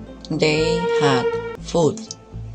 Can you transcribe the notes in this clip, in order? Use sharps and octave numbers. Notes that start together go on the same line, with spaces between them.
A#4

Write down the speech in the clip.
They had food.